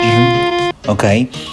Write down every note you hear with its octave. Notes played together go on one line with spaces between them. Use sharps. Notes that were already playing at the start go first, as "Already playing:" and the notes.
Already playing: F4
F4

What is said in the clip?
Uhum. Ok?